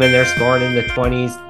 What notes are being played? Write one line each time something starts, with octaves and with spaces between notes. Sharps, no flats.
G6 C7 D7 G7